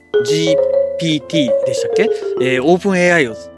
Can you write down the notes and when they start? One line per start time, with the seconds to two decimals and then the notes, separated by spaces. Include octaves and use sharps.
0.14 G#4
0.28 G#4
0.47 C#5
0.58 C5
0.73 C#5
1.33 D5
1.48 C#5
1.63 C5
1.77 A#4
1.93 A4
2.07 G#4
2.22 G4
2.37 F#4